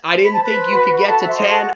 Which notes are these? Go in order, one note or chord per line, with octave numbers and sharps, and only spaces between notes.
C5
B5
C5 A5
B4 B5
C5
F#4
F#4
B5
F#4 A4 A5
E5
C5
D#5
F#4 A4 A5